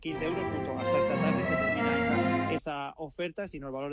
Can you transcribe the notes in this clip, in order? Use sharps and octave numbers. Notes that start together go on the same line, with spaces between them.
E2 C3 E3 A#3 E4 G4
G#2 F3 C4
G#2 F3 A#3 F4 C5
F2 C3 E3 G3 A#3 C#5
A#2 F3 C4 E5
F2 E3 A#3 C#4 F5
G#2 E3 G#3 C4 F4